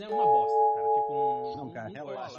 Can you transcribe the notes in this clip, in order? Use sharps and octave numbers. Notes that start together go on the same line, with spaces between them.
A4 D5 F5 G#5